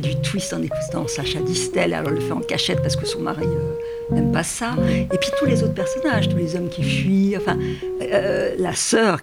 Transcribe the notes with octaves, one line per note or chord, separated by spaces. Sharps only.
C2 C3 D#3 C5
C#5
C2 C3 D#3 D#5
C5
A#4
F#4
A#2 F3 C4 F#4
F#4
F4
A#2 F3 C4 G#4
A#4
F2 C3 D#3 C5
G#4
A#4
F2 C3 D#3 A#4
C#2 C#3 F#3 A#3
C#2 C#3 F#3 A#3 C5
C#5
C#5
G#2 D#3 F#3 A#3 C5
C5
G#2 D#3 F#3 A#3
D#2 C#3 F3 G#3 C4
G#4
D#2 C#3 F3 G#3 C4 F#4
F#4
D#2 C#3 F3 C4